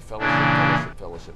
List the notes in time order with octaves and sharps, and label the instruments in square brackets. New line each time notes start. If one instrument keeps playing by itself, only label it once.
[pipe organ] A#2 C#3 E3 D4